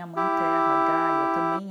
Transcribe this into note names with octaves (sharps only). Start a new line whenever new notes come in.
E4 G4